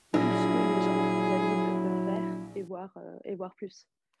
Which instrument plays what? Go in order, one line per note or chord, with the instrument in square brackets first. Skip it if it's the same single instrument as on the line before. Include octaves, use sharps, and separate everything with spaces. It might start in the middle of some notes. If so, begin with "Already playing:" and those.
[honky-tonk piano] A#1 [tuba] F#3 [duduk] E4 [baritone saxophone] G#4